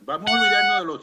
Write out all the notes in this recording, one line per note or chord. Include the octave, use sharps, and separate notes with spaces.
F#5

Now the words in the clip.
Vamos a olvidarnos de los